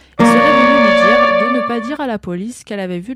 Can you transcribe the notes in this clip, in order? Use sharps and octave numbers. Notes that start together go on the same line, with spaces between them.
A#3 C#5 D5